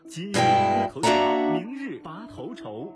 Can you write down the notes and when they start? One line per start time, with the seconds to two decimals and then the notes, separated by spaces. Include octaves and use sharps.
0.34 G2 B2 G#3 E4 G5
1.03 A#3 D4 F#4 E5 F#5 A#5